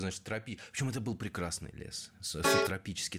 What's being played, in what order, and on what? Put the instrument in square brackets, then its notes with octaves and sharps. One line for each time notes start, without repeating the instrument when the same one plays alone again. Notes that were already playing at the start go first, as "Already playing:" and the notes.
[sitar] A3 C#4 [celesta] G4 F6 D#7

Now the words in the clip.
значит, тропи. Причем это был прекрасный лес, субтропический